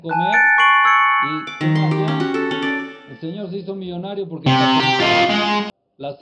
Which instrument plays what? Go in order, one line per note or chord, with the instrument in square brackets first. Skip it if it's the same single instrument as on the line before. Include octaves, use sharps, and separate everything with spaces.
[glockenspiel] G#5 A5 F#6
F#6 A6 C#7 D7
C#6 A6 C7 D7 F#7
C#6 E6 G#6 C#7
[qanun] D6
D#3
C6
G4
C#4
F#4
A4
C#4
D5
[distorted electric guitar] C3
G4
F4 D#5
G#3